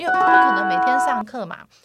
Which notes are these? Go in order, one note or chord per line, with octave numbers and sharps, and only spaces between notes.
F#5
F#4
A4
E4
F#5